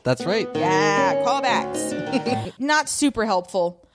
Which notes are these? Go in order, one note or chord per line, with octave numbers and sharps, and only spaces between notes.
B3
D#3
C#4
D2
D#4
D4
D#3
A2